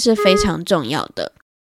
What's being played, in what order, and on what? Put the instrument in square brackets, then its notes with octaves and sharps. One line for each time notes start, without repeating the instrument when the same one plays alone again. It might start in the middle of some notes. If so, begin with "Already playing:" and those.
[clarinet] G#4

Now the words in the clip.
是非常重要的。